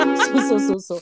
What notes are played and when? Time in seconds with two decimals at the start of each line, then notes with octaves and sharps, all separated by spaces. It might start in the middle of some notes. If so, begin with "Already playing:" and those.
Already playing: C#4 F4 G#4 B4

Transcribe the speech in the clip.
そうそうそうそう。